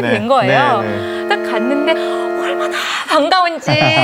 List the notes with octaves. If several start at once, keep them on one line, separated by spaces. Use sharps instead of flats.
A3 F4 A4 D#5 F5 G#5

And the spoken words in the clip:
네. 된 거예요. 네, 네. 딱 갔는데 얼마나 반가운지